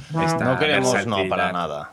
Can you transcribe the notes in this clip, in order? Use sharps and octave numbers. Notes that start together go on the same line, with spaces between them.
E3
G3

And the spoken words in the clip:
esta No queremos, no, para nada.